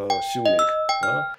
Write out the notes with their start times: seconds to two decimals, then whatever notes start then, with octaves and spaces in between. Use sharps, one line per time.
0.10 G5
0.46 D#5
0.59 E6
0.89 G5
1.03 F6